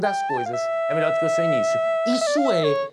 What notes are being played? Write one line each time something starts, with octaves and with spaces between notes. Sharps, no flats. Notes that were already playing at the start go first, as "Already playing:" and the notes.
G5
A5
G5
F5
E5
E5
D5
F5
E5
C#5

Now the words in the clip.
das coisas é melhor do que o seu início. Isso é